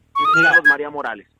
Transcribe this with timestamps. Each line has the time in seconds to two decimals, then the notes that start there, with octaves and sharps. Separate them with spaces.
0.16 C#6
0.25 D#6
0.34 F6
0.43 F#6
0.53 G#6
0.65 G#6